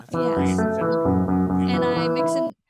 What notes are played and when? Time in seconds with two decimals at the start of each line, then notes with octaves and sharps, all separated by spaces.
0.14 E3
0.37 F#2
0.58 A3
0.81 E3
1.05 F#2
1.28 F#2
1.50 F#2
1.74 E3
1.96 E3
2.19 E4